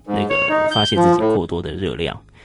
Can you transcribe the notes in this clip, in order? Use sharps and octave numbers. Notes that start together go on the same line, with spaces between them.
G#2
C#5
D#4
G6
F3
A2